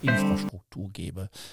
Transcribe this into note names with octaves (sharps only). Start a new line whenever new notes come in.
D3 G3 C4 C5 E5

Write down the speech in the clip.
Infrastruktur gebe.